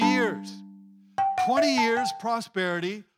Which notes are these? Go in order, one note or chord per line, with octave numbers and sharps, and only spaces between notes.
G3 D4 A5
G5
F#5
E5
A5
G5